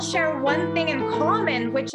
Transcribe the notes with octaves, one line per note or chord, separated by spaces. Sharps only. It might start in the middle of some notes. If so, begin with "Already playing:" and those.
Already playing: G#2 E3
C5
G#2 E3 B4
A4
A2 E3 A#4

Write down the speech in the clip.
share one thing in common, which